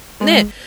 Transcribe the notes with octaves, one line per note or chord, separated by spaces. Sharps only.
G#3